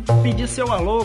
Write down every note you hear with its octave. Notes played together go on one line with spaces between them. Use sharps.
A#2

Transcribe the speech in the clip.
pedir seu alô?